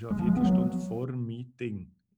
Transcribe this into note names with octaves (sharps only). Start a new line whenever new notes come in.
G#3
F3
G#3
B3
F#3